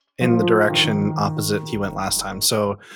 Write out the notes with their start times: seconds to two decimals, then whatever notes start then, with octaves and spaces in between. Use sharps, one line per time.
0.21 F3
0.70 D#3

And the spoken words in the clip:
in the direction opposite he went last time. So